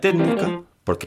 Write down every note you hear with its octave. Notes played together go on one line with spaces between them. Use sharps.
F#3
F2 C3 F3 G3
A#3
G3
F3